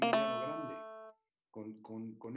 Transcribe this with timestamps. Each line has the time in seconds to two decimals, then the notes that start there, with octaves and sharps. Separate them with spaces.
0.02 A#3
0.13 A3